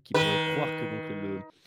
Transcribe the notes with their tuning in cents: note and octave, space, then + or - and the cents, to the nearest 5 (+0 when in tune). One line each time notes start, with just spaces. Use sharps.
D#3 +20 B4 -20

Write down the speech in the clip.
qui pourraient croire que donc le,